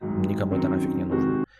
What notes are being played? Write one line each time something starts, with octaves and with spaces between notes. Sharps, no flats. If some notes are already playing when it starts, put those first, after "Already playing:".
Already playing: G#1 G#2 F#3
F#2 D#3 F#3 C4
C3 D#3 G#3 C4 F#4